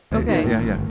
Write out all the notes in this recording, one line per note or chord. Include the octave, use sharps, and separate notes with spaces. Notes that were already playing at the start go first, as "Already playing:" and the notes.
D#2
D#3
A2
A1
G1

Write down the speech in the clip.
Okay. Yeah, yeah, yeah.